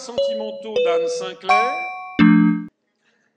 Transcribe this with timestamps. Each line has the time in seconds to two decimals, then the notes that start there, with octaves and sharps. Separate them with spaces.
0.18 C#5
0.76 B4
1.49 F#5 C#6 D7
2.19 F3 A3 D4